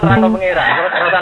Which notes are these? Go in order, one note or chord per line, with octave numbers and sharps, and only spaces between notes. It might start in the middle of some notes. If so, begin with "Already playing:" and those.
E3
A#2
A3